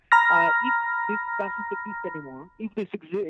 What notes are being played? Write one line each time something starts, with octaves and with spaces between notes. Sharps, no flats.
A#5 B5 F6 A#6